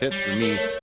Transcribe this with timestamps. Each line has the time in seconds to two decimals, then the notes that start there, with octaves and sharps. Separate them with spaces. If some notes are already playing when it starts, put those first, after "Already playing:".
Already playing: C#5
0.12 G3
0.42 A3 A#4
0.58 C#5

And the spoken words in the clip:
hits for me